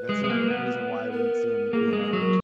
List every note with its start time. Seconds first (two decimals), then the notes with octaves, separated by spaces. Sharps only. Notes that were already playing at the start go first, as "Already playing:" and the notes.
Already playing: B4
0.09 G#3
0.24 G#3
0.29 A#3
0.51 B3
1.12 A#4
1.73 A#3 G#4
1.88 G#4
1.93 G#3
2.03 G#4
2.13 F#3
2.19 A#4